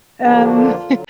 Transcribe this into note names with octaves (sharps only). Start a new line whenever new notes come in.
F2 D3 F3 A#3 D4 G#4
G4
F#4
F4
D3 F#3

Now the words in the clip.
Ähm,